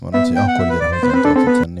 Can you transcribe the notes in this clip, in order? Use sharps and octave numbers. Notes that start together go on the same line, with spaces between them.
B3 E5
G5
F#5
E5
B4
D5
C5
B3 B4
C5
C4 B4
D4 A4
C4 A4
B3 B4